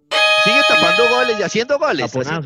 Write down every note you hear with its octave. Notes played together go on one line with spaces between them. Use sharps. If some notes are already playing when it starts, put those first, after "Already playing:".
D#5 G#5